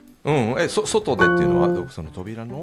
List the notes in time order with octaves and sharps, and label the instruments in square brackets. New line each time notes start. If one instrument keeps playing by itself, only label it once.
[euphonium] F3 [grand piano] C#6 F#6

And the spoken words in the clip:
うん。えそ外でっていうのはどその扉の？